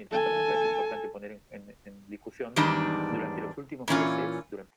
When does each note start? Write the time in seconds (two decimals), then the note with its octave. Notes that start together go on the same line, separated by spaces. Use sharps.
0.11 A4 G#5
2.56 E2 G#2 D#3 G3 D4
3.88 A#2 E3 C#4 F4